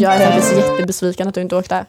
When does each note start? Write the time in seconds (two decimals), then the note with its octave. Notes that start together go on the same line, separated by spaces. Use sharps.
0.08 C3 F#5
0.19 D5
0.30 D#3 A3 C4 D5
0.42 C5
0.52 D3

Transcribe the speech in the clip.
Jag är faktiskt jättebesviken att du inte åkte.